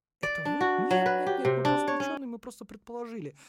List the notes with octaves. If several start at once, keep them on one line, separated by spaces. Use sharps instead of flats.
D5
D4
F#4
F#3
B4
G4
C3
D4
C#5
C#4